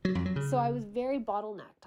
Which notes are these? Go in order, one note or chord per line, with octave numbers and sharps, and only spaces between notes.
F#3
F2
F#3
C#3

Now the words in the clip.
so I was very bottlenecked.